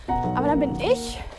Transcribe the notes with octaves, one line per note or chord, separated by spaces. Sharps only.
B2 F#5 A#5
B1
A#3
B1
D#2
A#3